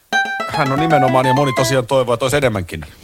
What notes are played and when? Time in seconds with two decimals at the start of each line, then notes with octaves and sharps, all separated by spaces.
0.13 G5
0.25 G5
0.40 E5
0.54 G#5
0.66 E5
0.78 F#4
0.90 F#5
1.08 E4
1.24 A5
1.37 C6
1.57 E4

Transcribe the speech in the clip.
Hän on nimenomaan, ja moni tosiaan toivoo, että olisi enemmänkin